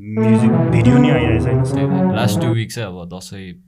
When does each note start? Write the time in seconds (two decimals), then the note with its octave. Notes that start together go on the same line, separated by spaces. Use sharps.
0.17 A3
0.38 B2
0.52 E3
0.70 D2
0.85 B3
1.04 D#3
1.17 E2
1.41 C3
1.70 C#3
1.90 F#3
2.12 G#2
2.36 E3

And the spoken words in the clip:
म्युजिक भिडियो नै आइरहेछ होइन? लास्ट टु विक चाहिँ अब दसैँ